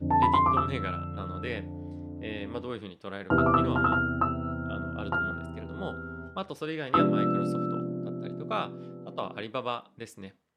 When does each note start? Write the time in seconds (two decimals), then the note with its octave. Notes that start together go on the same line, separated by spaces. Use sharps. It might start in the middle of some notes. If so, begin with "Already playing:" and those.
Already playing: F2 D3 F3
0.10 A5
0.22 B5
0.34 C6
0.46 D6
0.57 E6
3.30 E2 C3 E3 B3 F6
3.38 E6
3.46 D6
3.54 E6
3.76 F6
3.84 E6
3.92 F6
4.21 E6
5.12 F6
6.94 C3 F3 G#3 B3 D4 E6